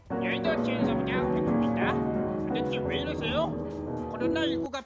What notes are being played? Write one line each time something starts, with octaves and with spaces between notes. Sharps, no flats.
A#2 F#3 C#4 F#4 A#4
B1 A#2 G#3 B3 D#4
C#2 C#3 F#3
D#2 D#3 F#3 B3
A#2 F#3 A#3 C#4 G#4
D#2 C#3 G#3 D#4 F#4
G#2 D#3 F#3
C#3 G#3 B3 F#4
E1 E2 D#3 F#3 C#4
E1 D#2 D#3
E2 D#3 G#3 D#4 A#4
B2 A#3 D#4 G#4
F#2 E3 B3 E4 B4